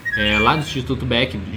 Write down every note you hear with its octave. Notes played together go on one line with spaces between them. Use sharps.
A#6
G#6
G6
F7
D7